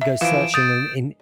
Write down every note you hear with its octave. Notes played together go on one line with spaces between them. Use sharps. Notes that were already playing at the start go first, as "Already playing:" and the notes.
E5
E3 F3 F5 D7 E7
D#6 G6 A6 D7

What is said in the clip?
goes searching in